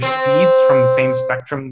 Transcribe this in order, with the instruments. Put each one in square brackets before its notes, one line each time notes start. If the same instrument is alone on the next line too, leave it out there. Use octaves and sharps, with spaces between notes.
[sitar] C4